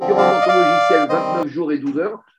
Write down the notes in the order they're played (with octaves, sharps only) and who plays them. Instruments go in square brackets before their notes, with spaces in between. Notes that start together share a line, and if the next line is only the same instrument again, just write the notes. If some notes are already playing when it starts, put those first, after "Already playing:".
Already playing: [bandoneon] D3 F3 C4
D5 F5
D#5
D5 F5
D#3 G3 C4 C5 D#5